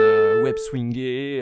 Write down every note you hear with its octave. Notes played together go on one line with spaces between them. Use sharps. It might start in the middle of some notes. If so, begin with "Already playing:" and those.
Already playing: A4